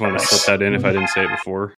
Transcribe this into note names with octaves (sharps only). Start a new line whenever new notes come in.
B4 C#5 D5 E5 G#5 C#6
G#2 C3 B3
F5 G#5 A5 C6 D#6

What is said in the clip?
wanted Nice. to slip that in if I didn't say it before.